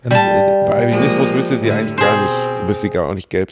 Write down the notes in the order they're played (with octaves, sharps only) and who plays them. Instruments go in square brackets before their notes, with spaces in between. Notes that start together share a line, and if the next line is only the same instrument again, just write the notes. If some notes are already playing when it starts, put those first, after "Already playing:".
[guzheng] G3 A5
[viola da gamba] F3 G#3 A#3
A2 D3
[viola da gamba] B2 C4 [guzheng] G#4 C5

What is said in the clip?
Dann, äh, Bei Albinismus müsste sie eigentlich gar nicht, müsste sie gar auch nicht gelb